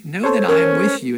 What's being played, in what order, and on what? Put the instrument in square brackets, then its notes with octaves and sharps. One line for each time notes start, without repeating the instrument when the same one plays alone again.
[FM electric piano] A4 C5 C#5
[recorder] C#4 [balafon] A#4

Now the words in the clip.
Know that I am with you.